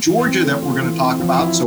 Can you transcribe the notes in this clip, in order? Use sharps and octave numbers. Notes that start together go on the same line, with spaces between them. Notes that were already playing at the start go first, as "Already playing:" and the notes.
E3
C4
A3
F4
E3
C4
F3
E4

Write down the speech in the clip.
Georgia that we're going to talk about. So,